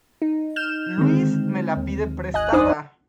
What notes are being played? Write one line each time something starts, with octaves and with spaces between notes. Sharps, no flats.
D#4
F6 G6 E7
D3 D#3 G#3 C4
D#2
G#1 D#5 G#5 F#6
F2 D4 D#4 C5 D5 D#6